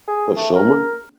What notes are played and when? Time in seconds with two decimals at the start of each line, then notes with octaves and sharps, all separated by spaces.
0.08 G#4
0.36 A3
0.55 A#4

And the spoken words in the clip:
το σώμα